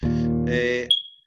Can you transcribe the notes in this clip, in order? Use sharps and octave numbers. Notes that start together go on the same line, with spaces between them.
D#2 A#2